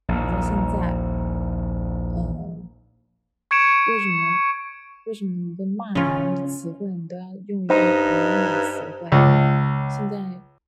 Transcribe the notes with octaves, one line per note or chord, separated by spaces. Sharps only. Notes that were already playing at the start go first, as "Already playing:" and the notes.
A#1 D#2
C#6 G#6 C#7 D7 E7
C#3 C#4 F4
G2 D#4 C5
C#2